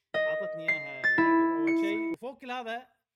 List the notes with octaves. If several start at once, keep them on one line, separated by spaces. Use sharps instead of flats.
D#5
C7
A6
E4
C#7